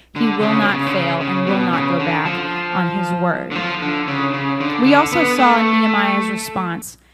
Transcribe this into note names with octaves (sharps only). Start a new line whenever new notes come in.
D3
C#3
B2
C#3
D3
C#3
C#3
B2
C#3
D3
F3
D3
F3
D3
C#3
C#3
D3
D3
B3
A3